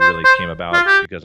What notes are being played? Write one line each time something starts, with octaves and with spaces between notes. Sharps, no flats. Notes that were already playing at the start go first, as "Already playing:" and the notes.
C5
C5
F4
G4